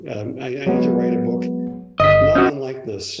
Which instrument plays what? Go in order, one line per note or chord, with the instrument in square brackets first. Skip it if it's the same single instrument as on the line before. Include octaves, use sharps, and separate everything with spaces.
[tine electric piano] F#3 G#3 B3
[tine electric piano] G1 B6 [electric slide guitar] D#5
[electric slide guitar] C#4 F#4 [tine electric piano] D#6 F6 G6